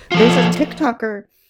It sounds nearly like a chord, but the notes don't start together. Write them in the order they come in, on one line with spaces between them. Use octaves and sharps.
F4 F3 A4 A#3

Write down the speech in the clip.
There's a TikToker,